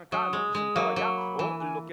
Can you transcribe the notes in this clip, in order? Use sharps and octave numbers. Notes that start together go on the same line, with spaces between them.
F#3 D#6
G#3
G#3
F#3 A#3
F#3 C#6
B5
E3 G#5
G#5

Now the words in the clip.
acá, el otro se sentaba allá. O lo que